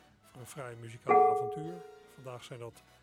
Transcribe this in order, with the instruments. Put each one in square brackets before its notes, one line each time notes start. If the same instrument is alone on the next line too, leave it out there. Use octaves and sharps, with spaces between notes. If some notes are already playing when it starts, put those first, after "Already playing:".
[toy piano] G#4 A4 F#5